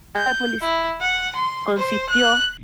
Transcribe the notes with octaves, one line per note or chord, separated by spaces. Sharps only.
G6
E4
F#5
C6
C5
F#6